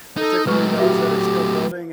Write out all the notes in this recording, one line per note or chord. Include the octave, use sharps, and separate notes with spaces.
D#4 A4
F#3 G#3 A3 B4 C#6
F#4 G4 E5 D6